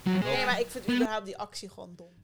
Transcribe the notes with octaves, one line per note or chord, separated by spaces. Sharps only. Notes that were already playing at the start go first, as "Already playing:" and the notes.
F#3
G#3
B3